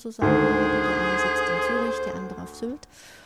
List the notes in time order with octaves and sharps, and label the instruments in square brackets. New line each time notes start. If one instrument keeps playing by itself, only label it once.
[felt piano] D2 D#3 [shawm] G#4 [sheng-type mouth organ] C5